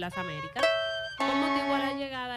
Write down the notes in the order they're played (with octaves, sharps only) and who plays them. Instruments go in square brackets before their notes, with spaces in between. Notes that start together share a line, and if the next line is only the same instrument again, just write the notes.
[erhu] C#5
[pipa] C#5 E5 [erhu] G6
[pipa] A3 [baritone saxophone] C#4 [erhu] C#6